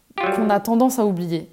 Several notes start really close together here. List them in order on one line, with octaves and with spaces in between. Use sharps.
G4 F4 F#3 G3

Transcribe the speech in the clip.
qu'on a tendance à oublier.